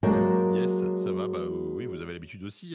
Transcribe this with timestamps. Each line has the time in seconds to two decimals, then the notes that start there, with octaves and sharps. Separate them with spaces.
0.03 F#3 G#3 A#3 D4 A#4 G5